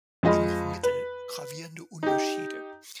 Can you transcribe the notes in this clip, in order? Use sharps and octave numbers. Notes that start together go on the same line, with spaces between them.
F2 G#3 F4 D#5 F5 B5
B4
D#4 G4